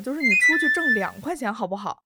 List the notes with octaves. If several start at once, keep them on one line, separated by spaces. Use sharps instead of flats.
C7
D#7
B6
A6